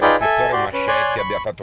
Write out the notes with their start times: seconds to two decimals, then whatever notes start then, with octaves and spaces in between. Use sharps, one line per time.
0.02 D#4 F4 G#4 B4 D5 G5
0.21 A4 E5 G#5
0.52 F#4 G4 D5 C6
0.73 C#4 B4
0.88 C#5 D5 G#5 C6 F#6
1.18 B5 C#6